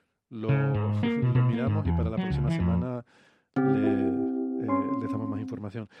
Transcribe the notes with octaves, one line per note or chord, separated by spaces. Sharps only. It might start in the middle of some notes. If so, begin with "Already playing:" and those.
C#3
G#2
A#3
B2
B2
A#3
G#2
E2
F#3
C#2
E3
F2
C#3 C4 G4
E4 G4
C#4 C6